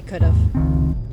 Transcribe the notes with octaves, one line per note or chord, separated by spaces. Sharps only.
D#2 G#2
C#2 D#3 C4